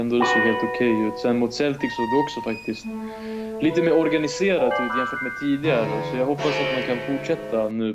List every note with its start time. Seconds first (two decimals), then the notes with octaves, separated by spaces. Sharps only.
0.20 F#4 B4
1.79 A#5
2.46 D#7
2.84 A3
3.69 B4
4.56 B4 C5 D5 F#5 G#5 A5
4.71 D6 G6 C7 F#7
4.89 B5 D6 E6 F#6 G6
5.14 F#6 G6 C7
5.64 E2 D3
6.38 G#2 F#3 A3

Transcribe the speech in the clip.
ändå det såg helt okej ut. Sen mot Celtic såg det också faktiskt lite mer organiserat ut jämfört med tidigare. Så jag hoppas att man kan fortsätta nu